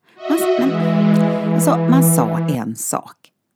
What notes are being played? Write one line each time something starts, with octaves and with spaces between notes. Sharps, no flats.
F#4 D#5 E5
E3 G#3
E3